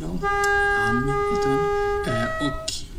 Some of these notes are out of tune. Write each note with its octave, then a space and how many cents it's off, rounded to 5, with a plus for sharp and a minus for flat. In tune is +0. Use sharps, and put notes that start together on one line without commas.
G#4 -45
G#4 -30
E5 -45